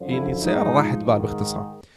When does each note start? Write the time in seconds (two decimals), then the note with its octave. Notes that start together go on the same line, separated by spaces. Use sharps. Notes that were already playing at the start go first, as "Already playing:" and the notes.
Already playing: F#2 D3 F3
0.11 E4
0.42 G#2 F3 D#4
1.05 G#2 D#3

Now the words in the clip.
يعني السيارة راحة بال باختصار.